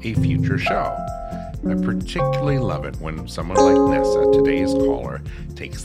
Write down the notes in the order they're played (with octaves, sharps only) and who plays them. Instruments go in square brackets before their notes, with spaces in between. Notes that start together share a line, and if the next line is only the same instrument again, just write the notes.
[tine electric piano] G2 B2 D3 E3 C4
E5 F5 G5 E6
F#3 D4
C#3 C5 G5 C#6
[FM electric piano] C#4 G#4 C5